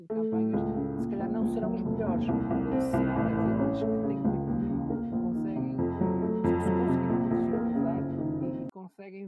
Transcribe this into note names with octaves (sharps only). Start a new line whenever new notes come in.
A3
A2
C#2
C#3
A#2
A#1
C#2
F#3
F1
D#2
C2
C2
C4
C2
A1
A1
C#4
A3
C#3
C#2
D#2
C#3
A#3
A#1
D#3
C3
F2
F#3
A3
F2
F#3
C3
A#1
A#1
A#3
C#3
F#1
D#3
C4